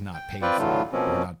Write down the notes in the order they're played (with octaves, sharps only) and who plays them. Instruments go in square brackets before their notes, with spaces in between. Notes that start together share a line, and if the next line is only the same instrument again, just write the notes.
[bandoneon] G5
C4 F4 B4 D5 G5
A2 D3 E3 F#3 A3 F4
B2 F3 A#3 C4 C#4